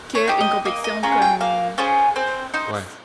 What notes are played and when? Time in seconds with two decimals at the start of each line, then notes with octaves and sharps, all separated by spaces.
0.15 C#5
0.28 D#4 G4
0.41 D#5
0.65 A#3 D#5
0.84 D#5
1.03 C#4 F4 G#4 A#5
1.22 G5
1.40 A#3 F5
1.78 C#4 F4 G#4 C5
2.16 C4 C5
2.54 D#4 C5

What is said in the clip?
qu'une compétition comme Ouais.